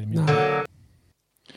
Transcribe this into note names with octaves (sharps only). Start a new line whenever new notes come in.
D3 F#3 A#3